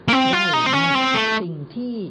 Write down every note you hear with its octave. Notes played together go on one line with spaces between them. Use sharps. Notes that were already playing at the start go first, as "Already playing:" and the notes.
A#3
C4
F4
D#4
C4
C#4
C4
A3